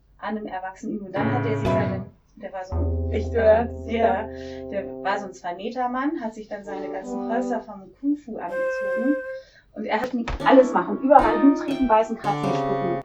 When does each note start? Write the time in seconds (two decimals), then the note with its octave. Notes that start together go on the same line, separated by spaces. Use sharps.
1.16 A2 C#3 D4
1.65 F#2 B2 F#4 E5 B5
2.72 E2 C3
6.65 G3 D4 F#4 A4
7.04 G3 B3
8.49 C5
10.40 C#4 D4 E4
11.19 D#4 F4 D5 D#5
11.68 E5 G5
12.24 D3 B5
12.43 C#3 G3 C4